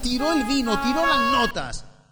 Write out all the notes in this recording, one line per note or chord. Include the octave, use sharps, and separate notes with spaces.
G#4
C#4
C#5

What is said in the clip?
tiró el vino, tiró las notas.